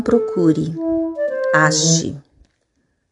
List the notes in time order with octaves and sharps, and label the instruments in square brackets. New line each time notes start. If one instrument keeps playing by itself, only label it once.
[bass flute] A4
E4
D5
C5
D#3
E3